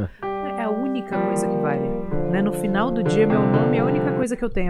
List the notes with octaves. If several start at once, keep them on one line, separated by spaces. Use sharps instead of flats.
G3 G4
G3
F3 A#3
D3 F3
D3
C3
D3
G3